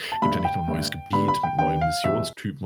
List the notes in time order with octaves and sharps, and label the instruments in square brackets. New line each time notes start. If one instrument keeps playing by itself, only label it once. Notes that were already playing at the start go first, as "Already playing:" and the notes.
[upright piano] A5
G2 D3 A3 B5
G5
G2 D3 A3
D3 G3 B3 B5
B5
G5
D3 G3 B3 G5
F5
E2 B2 G3 B3 E5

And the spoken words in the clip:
gibt ja nicht nur ein neues Gebiet mit neuen Missionstypen